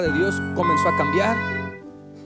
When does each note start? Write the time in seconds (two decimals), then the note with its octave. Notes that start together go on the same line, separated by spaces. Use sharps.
0.06 F#2 C#3 F#5
0.63 B4 C6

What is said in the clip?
de Dios comenzó a cambiar